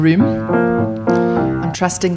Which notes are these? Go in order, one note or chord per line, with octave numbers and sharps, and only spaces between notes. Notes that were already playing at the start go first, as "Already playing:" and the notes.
A2
F3 A#3
A2
F3 A#3
C2